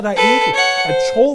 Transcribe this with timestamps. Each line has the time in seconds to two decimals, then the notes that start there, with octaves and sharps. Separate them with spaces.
0.16 A4 B4
0.54 C#5 F#5
0.87 C5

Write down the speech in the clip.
dig ikke at tro